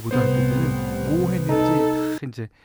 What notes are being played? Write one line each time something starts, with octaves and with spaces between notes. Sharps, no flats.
C2 A2 B3 C5
D#4 A4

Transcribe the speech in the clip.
고등학교 때는 뭐 했는지 다 이제